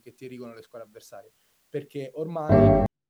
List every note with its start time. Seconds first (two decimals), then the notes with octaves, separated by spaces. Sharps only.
2.49 G#1 G2 A#3 G4 C#5 E5